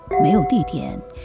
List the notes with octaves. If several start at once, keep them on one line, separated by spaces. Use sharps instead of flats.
G4 F#5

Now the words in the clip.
没有地点。